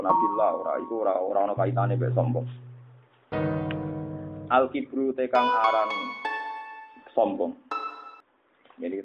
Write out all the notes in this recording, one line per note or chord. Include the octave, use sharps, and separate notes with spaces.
A#5 C#6
B2
G1 C#2 D#3 B3 D#4 D#5
B4
C#6
C#6
A5
E6